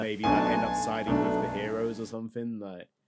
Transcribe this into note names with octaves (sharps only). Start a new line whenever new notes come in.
B1 B2 A3 D4 G#5
A5
G#5
B1 B2 A3 D4